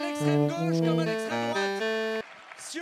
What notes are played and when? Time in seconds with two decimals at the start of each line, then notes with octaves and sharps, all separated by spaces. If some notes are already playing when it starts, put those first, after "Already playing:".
Already playing: D4
0.21 D3
0.58 E3
0.81 A#3
1.06 A3
1.30 A#2
1.55 G3
1.80 A3